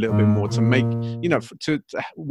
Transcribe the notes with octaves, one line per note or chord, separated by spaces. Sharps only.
G#2
A#2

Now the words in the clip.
little bit more to make you know to, to